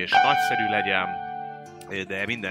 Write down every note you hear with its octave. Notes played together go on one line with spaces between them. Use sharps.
F#5 G5 G6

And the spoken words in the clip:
és nagyszerű legyen, de minden